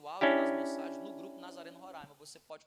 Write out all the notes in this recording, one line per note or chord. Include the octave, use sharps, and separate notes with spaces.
C#4 D4 E4 G4